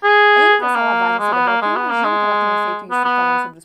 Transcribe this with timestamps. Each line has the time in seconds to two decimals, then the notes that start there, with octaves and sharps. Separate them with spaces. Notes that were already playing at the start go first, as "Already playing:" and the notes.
0.04 G#4
0.62 B3
0.75 A#3
1.19 G#3
1.32 B3
1.48 A#3
1.62 G#3
1.76 B3
1.90 A#3
2.04 G#3
2.91 B3
3.05 B3